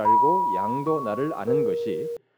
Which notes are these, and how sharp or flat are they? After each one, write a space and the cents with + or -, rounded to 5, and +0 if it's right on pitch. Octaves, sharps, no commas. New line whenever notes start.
B5 -35
C#6 +15
A#4 +15